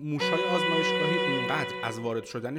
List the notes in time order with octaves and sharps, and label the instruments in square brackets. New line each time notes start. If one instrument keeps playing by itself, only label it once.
[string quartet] F#3 B4